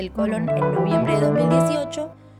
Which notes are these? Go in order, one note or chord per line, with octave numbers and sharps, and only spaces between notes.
A3
G3
E3
D3 E5
B4
D3
E3 G4
E4
B2
D3 E4
D4
E3 D4
E4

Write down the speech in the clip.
el colon en noviembre de 2018,